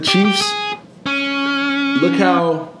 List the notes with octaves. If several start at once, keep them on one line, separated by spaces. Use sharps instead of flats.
G4
G4
G#4
C#4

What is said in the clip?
Chiefs, look how